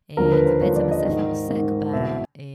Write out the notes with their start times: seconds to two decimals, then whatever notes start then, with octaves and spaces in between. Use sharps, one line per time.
0.17 D#2 D3 F3 A#4
0.32 B4
0.46 C5
0.61 D#2 D3 F3 C#5
0.76 D5
0.91 D#5
1.05 G#2 D#3
1.48 G#2 D#3
1.93 C2 B2 E5